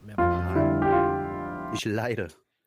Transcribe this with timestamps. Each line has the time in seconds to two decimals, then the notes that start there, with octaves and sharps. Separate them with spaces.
0.18 F2 F4
0.55 D3 G3 E4
0.82 G4
0.92 F4